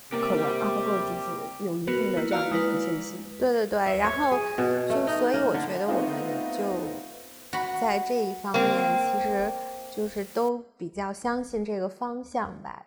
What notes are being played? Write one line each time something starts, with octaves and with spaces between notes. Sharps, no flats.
C3 A#3 G4 D5
B3 F#4 A#4 B4
A#3 E4
F#4 D5 F5 A#5 E6 F6
G#3 E4 B4
E5
C#5
G#4
B2
A3
D#4
A#3
D3
A3 B3 C4 D#4 F4
F#4 B5
A#3 C4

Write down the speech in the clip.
可能 AlphaGo 就是有一定的这样一个局限性。对对对。然后就所以我觉得我们就在这一方面，其实就是都比较相信这个方向吧。